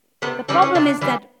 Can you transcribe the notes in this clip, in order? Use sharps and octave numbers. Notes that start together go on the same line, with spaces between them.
C3 B3
E3 G3 C#4
C#4
C3 D4
E3 G3